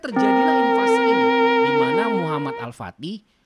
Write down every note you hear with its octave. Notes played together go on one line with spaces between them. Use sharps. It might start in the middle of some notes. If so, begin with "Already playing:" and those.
C4 A#4